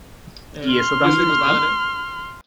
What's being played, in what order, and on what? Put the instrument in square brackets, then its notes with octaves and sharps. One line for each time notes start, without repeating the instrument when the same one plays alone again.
[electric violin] C6 F6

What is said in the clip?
Eh, Y eso Yo también soy tu está.